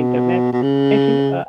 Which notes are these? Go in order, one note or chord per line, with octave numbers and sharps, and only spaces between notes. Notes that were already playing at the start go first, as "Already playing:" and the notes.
Already playing: B2
B2
C#3